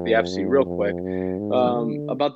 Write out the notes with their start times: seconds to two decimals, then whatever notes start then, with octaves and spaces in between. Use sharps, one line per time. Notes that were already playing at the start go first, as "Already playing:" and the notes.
Already playing: F2
0.29 F#2
0.66 F2
1.02 F#2
1.38 G#2
1.75 D3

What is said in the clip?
the FC real quick. Um, about